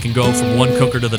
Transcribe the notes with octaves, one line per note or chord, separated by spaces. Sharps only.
A3 B3